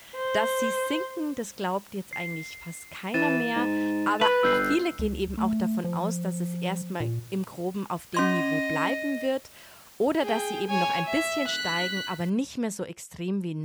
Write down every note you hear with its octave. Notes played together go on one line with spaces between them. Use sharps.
C5
C7
E3 A6 D#7 E7
G#2
B4 F#6
G1 E6 G6 C7
C#2
A3
F3
A#2
C#4 D#5 C6 G#6
G#4 G5
C#5 G#5
E5
F#6 B6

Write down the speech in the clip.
Dass sie sinken, das glaubt jetzt eigentlich fast keiner mehr. Aber viele gehen eben auch davon aus, dass es erstmal im groben auf dem Niveau bleiben wird oder dass sie eben noch ein bisschen steigen, aber nicht mehr so extrem wie in